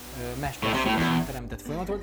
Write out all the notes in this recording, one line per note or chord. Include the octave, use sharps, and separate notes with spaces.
A2
C3
A2
E2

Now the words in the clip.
mesterségesen teremtett folyamat volt.